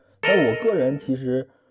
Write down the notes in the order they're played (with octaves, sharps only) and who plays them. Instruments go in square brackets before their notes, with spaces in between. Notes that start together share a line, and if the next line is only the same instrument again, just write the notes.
[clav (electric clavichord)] A4 A#4 D#5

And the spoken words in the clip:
那我个人其实，